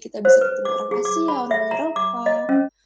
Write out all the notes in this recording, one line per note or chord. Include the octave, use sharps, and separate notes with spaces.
C5
B4
D6
G#4
D6
B5
E5
A#5
D6
D#5
C#4